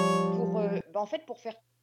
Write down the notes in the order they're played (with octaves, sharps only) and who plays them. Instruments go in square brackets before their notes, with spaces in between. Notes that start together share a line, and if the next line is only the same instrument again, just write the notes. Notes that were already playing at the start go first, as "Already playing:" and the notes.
Already playing: [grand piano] F3 G3 [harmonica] C#5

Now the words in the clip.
pour, euh, bah, en fait, pour, faire,